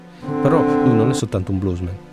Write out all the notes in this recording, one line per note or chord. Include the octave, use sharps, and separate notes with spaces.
D3 C4